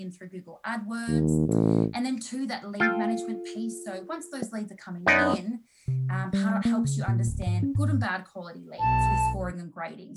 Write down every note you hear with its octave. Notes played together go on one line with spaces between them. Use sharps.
D#2
A1
F4 A4 G5
F#2 B3 D#4 B4 D5 D#5
C3
G3
A#3
C#3
A#2
D1
G#2
C#4
G#2
B1 A5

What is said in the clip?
in through Google AdWords? And then two, that lead management piece. So once those leads are coming in, um, Pardot helps you understand good and bad quality leads with scoring and grading.